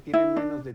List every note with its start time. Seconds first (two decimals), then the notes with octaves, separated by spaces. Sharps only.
0.13 E4
0.37 D4